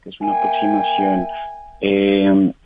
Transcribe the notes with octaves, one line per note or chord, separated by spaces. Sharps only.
A#3 E5 G5 G#5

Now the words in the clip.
que es una aproximación eh,